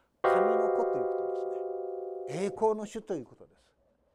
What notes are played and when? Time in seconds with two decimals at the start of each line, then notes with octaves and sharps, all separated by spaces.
0.24 F#4 G4 B4 C5 D#5 F5